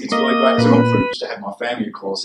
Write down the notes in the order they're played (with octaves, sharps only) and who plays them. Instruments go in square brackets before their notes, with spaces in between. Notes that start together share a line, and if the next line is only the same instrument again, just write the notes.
[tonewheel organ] A#3 D#5
A#2 B4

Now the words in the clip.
It's really great. It's a real privilege to have my family, of course.